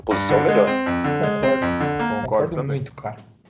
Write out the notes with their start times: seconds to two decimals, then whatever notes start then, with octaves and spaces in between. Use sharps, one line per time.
0.11 G2
0.29 D3
0.49 G#3
0.67 C4
0.86 F2
1.04 D3
1.23 G#3
1.43 C4
1.62 F2
1.80 D3
1.99 A#3